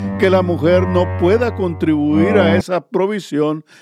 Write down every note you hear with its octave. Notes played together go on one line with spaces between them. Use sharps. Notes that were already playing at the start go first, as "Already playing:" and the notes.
Already playing: G2
F#2
G2